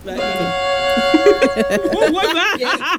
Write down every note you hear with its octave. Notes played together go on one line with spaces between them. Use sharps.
C#5 F5 F#5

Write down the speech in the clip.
that, you know. What's that?